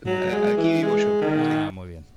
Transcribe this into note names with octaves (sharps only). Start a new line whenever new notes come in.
F#3
G#3
E3
G#3
D#3